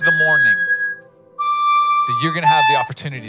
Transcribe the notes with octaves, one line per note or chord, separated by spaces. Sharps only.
G#6
D6
A5